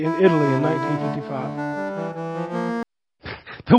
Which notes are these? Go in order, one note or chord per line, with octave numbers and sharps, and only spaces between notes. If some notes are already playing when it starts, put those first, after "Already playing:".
E4
E4
C3
E4
D3
A3
A3
D3
D4
G3
E3
E3
F3
A#3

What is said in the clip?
in Italy in 1955. The